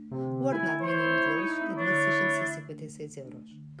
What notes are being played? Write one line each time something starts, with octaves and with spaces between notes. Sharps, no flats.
C3
E4 G#5
C5 C#5
D#4
D4 C#5